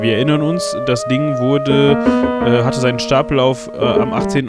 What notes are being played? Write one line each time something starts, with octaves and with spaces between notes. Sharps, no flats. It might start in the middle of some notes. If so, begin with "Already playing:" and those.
Already playing: G#3 C#5
D5
D#5
A3 D#5
A#3
B3
B3
A#3 D#5
D#5
A3 E5
G#3
A3
G3